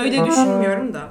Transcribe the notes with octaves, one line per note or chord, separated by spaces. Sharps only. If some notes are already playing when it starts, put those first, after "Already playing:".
E3
E4
C4
G3